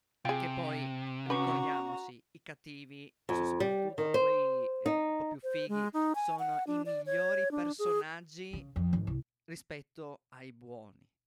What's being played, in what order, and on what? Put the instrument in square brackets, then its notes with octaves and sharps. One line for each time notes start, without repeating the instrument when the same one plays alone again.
[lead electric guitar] C3 [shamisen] F4 G#4 [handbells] G5
[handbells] C#4 C#6 [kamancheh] F#4 A#5 [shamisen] B4
[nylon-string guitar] F2
G3
D#3
C5
D#4
[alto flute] C5
G#3
D#4
G#5
F#5
D4
D5
C#5
D4
G#4
[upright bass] C#3
F2
G#1
C2